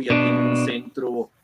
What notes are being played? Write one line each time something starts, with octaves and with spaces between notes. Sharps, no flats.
B2 D4